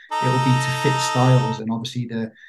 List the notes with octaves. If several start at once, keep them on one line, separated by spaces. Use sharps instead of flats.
D#4 A4 A#5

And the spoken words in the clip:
It'll be to fit styles, and obviously the